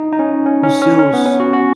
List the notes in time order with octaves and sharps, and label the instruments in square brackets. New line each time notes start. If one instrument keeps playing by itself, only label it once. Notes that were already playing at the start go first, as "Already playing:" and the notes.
Already playing: [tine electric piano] D#4
D#4
C#4
C#4
C#4
C#4
C#4
B3
C#4
F#4
F#4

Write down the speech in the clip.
nos seus,